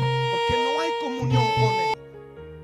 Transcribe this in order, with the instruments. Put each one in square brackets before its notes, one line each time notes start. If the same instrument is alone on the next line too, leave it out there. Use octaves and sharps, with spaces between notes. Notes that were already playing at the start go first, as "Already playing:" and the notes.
Already playing: [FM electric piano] C3 [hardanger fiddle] A#4
[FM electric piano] C3
[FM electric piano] B2 [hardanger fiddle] A4
[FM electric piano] B2